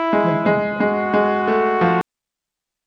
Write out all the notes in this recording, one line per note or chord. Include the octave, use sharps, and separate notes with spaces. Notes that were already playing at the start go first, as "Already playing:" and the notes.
Already playing: E4
G#3
G#3
G#3 F#4
G#3
A3
F3